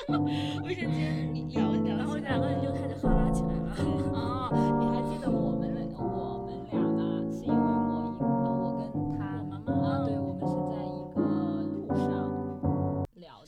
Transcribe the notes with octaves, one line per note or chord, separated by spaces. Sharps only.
G#1 G2 D3
E1 D#2 D#3
G1 G2 E3 A3
G1 F2 C#3
E2 C#3 F3 A3
G#1 F#2 D3 G3
D2 D3 G3 A#3 D4
F2 C#3 E3 A3
C2 A#2 G3
A2 E3 A3 C#4 F#4
G2 D3 F#3 A#3 D#4
D2 C#3 F#3 A#3 C#4
G#1 G2 D3
G#1 F#2 C#3 F#3
F2 D3 F#3
G2 D#3 G#3 C#4 F4
F#2 D3 G3 B3 D4
G1 F#2 D3